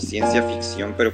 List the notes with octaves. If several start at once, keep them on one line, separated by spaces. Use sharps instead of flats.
A#3 F4 D5 G#5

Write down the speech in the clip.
ciencia ficción, pero